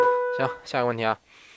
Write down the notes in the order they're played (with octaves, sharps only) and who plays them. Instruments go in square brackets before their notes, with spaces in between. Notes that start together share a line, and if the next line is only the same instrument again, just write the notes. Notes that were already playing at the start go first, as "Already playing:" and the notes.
Already playing: [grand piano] B4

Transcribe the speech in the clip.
行，下一个问题啊，